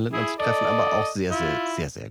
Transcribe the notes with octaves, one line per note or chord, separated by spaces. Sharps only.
E4 G#4
A4 D5 D#5
E4 F4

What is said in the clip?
Lindner zu treffen, aber auch sehr, sehr, sehr, sehr